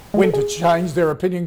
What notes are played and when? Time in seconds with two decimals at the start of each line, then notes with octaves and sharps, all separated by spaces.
0.14 G#3
0.24 A4
0.33 G#4